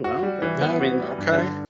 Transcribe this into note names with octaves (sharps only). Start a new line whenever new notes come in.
F#4
G3
E3
B3
F#4
G3
G2
D3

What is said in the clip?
Well, I, I mean, okay.